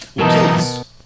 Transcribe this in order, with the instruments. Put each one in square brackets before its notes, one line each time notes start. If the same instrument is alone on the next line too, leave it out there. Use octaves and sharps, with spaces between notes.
[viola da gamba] B2 [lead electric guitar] E3 F#3 [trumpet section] D#4 [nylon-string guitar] A#4 A5